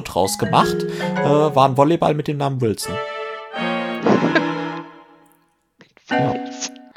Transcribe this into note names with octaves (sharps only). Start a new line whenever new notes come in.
G#3
E3 A#4
F#3 F4 G#4
D#3 F#3 C5 A5
G#4 C5 C#5 F#5 B5 F#6
A4 D5 E5
F3 A#3 C#5 D#5 G5
E3 D4 E4 A#4 G#5 C6
B3 C#4 B4 D#5 F#5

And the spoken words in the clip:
draus gemacht, äh, war ein Volleyball mit dem Namen Wilson. Ja.